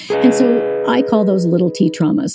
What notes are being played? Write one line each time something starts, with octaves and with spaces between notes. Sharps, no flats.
G#4 B4 D#5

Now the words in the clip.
And so I call those little t traumas.